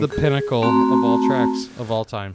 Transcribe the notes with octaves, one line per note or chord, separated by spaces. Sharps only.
G#4
A3 C4 F#4 A5 A#5 C6